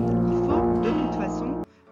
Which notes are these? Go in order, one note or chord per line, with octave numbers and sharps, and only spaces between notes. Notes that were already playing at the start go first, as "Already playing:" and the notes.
Already playing: A#1 A#2 A3
F3
F3
A#1
A3
D#4